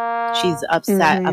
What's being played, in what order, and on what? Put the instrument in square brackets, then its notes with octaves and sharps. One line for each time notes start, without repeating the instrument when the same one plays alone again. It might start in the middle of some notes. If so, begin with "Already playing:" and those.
Already playing: [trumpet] A#3